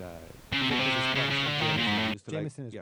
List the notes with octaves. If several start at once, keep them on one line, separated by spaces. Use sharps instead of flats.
C#3
C3
B2
C3
C#3
C#3
D3
D#3
A#2
G#2
A2